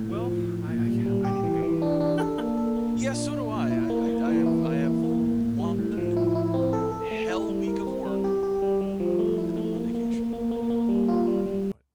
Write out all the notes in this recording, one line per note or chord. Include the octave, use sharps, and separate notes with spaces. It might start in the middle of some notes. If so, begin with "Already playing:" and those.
Already playing: A2
F3
A2
A2
A#2
G3
G3
G4
E3
E3
D4
D4
A4
A#3
A4
A#3
A#2
D4
D4
A#2
E4
A#3
A#3
E3
E4
A#3
E4
A#3
A2
A2
G3
A2
F3
E4
E4
C4
A4
A4
A3
E4
G3
A#4
C4
G3
G4
G4
G3
G3
F3
A3
E4
A3
A#3
A#3
A#3
A#3
A#3
A#3
G3
F4
G3
G3